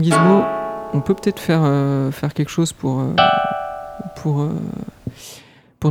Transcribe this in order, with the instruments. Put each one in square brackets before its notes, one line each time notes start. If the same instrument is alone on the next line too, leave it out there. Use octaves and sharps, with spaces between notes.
[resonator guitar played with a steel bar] D#3 F#3 G#3 A3 C#4 E4
[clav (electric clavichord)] D5 E5 F#5 G5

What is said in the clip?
Gizmo, on peut peut-être faire, faire quelque chose pour, pour, pour